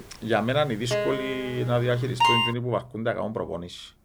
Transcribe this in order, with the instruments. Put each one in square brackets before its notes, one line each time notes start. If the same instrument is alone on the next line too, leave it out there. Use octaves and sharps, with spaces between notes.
[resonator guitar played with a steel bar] G#3
[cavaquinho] A#5 C6 [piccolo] F7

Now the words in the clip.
Για μένα είναι δύσκολο να διαχειριστώ είναι που βαρκούν τα κάνουν προπονήσει.